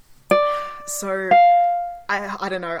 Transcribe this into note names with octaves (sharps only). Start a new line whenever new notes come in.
D5
F5